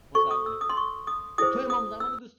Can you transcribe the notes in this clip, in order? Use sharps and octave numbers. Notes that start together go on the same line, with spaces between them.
F#4 A4 C5 C#6
D#6
E6
D#6
C6
C#6
D#6
E4 G#4 C5 D#6
D#6
E6